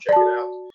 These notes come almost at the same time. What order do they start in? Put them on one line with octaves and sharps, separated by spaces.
D5 A5 F#4